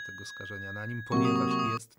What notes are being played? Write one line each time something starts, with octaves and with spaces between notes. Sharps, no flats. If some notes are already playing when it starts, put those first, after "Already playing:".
Already playing: G#6
C3 F#3 A#3 C#6
D#6
C#6
C#6
D#6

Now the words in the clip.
tego skażenia na nim, ponieważ jest